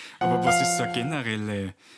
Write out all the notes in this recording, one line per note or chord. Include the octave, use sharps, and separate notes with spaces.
F3 F#5
F5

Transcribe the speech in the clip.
Aber was ist so eine generelle